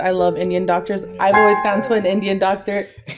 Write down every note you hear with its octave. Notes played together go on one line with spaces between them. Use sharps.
A4
G5 G#5 C6 G#6 C7